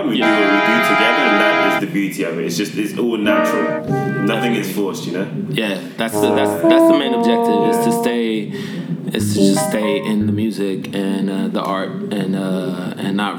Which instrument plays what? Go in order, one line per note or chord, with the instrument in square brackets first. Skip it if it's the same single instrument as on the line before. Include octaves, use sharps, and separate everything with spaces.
[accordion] E4 G#4 D#5 F5 G5
[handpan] A#3 D#5 [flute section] D4 D#4 A#4
[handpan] C#3 [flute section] G4
[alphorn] G#2
E4
A#3
[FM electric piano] G#2
G3 D4
D#5 G5 B5
C#5 A#5 C6
G#2